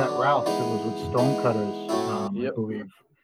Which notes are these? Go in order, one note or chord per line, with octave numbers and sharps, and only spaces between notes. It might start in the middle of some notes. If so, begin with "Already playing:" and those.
Already playing: D3 F#3 B3 D4
E3 G#3 B3 D#4
E3 G#3 B3 D#4
A2 F#3 A3 C4 E4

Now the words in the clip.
at Ralph's. It was with Stonecutters, um, I believe,